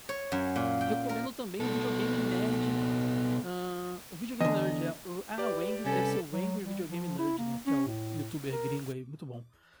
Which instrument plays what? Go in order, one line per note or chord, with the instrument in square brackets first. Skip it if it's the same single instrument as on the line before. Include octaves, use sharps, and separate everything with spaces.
[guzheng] C#5
F#2
A#2
G5
A#4
[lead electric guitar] B2 A4
[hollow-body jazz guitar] E2 D3 [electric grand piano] D#5
[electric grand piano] G4 D5 [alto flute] B4
[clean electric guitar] C2 C#4 [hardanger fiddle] A4 B4 [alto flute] G#5
[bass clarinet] F#3
G3
F3
E4
A#3
C#4
A2
A#4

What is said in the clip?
Recomendo também o videogame nerd. Uh, o videogame nerd é. Ah, o Angry, deve ser o Angry Videogame Nerd, né? Que é o youtuber gringo aí, muito bom.